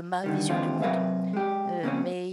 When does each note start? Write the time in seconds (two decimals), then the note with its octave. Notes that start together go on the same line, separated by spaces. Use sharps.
0.24 D3 D#3 G3
0.49 D#2 D3 E3 G#3 C4 F4
0.82 C3 F#3 A#4 B4 E5 F5
1.33 G#3 G4
1.83 C#3 A#3 C4 C#4